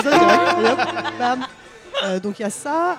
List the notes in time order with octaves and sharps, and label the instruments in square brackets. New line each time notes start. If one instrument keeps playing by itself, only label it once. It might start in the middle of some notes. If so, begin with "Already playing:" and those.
[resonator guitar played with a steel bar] A2 F4